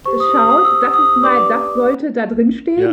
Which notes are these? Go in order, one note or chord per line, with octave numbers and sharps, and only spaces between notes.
G4 C5 C#6
D#6
D#6
D#6
E6
D#6
D4 G4 B4 D5 D6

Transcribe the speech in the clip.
schaut, das ist mal, das sollte da drin stehen, ja.